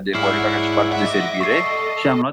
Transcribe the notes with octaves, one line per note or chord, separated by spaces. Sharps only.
G#2 E4 C#5 D5 F#5 F6 C7
D#5 E5 F#5 D6 A#6
A4 D5 D#5 C#6 C7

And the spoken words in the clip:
de Horeca ca și parte de servire și am luat